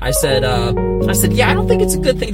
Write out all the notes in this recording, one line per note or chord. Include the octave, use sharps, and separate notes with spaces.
D#5
C#5
A#4
G#2 G#4
F#3 F#4
F#3 A#4
G#2 C#5
G#2
F#3
F#3
D#3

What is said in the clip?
I said, uh, I said, yeah, I don't think it's a good thing